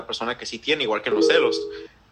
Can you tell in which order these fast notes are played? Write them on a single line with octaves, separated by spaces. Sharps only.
G#4 E4 A#4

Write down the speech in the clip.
la persona que sí tiene, igual que en los celos.